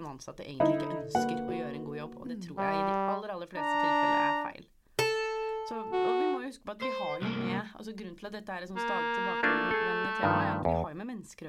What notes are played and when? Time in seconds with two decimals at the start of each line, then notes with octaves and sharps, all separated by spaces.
0.60 D3 D#4 E4
1.15 A#3 F#4 B4 F#5
1.49 F#4
2.58 G3
3.56 D4 A#5
4.99 A4
5.92 F#4
6.82 C5
7.22 C2 A#3
8.76 A#3
9.43 A3 A#3 D4 F4
9.71 G#4 A4
10.23 G2 D#3 F3
10.65 E2